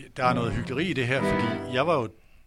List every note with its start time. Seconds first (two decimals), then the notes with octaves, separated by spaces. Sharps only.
0.19 G1 F2 C#3
1.17 G2 D#3 G3 B3 E4